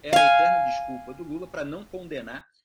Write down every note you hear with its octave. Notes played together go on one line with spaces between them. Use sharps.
F5 G#5